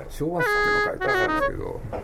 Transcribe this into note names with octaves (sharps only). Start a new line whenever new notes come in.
B4
G#4
F#4
G#4
F#4
D#4
C#5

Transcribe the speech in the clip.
昭和史っていうのを書いてあったんですけど、